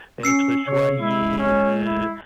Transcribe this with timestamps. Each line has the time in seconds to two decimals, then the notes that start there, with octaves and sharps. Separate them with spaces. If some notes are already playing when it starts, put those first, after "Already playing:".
0.23 C#4 E6 C7 C#7
0.67 C#3 C#5
1.00 G#3 E4
1.39 C#4
1.86 E4